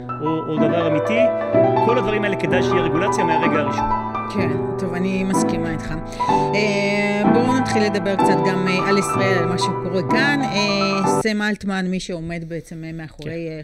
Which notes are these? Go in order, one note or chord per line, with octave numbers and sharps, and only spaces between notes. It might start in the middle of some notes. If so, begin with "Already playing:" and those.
Already playing: B2 B3
E6
B5
A2 A3 E4 E5
D5
D5
B4
D5
E5
D5
B2 G3 E4 E5
G5
A5
D6
E2 B2 G3
D6
D6
B5
A5
A5
A2 A3 D4 D6
E6
B5
A5
B5
D6
E2 B2 G3
A2 E3 B3 E4 B5
B5
D3 G3 B3 A5
A2 E3 A3 E4 G5
G5
B5
G5
G5
D3 G3 B3 E4 A5
B5
E6
D6
E6
D6
E6
B2 G3 B3 D6
D6
B5
D3 A3 E4 B5
G5
G5
B5
D6
E6
D6
D3 G3 B3 D4 A5